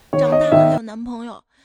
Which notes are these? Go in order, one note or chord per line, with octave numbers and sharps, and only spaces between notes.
D#3 C#5
D#5
D#3 E5